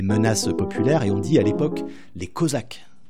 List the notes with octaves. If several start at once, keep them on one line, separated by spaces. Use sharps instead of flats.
B3 E4 G#4
G3
B3 E4 G#4
G3
B3 E4 G4
G3
B3 E4 G4
F3
G#3 C#4 E4 G#4
F3
G#3 C#4 E4 G#4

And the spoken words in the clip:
menaces populaires et on dit à l'époque les Cosaques.